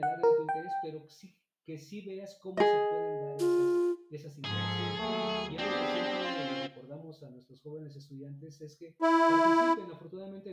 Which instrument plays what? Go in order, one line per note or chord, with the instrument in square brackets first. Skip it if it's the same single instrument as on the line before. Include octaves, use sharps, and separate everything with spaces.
[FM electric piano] F#5
A#4
G5
[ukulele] G#4 D#5
[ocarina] F4
[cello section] G#2 F3 A4 [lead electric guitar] G#4
[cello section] D#2 F#3 [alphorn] A3
[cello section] B3 G4 G#4 [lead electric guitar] C4 [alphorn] D4
[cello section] C#4 F4
[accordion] E4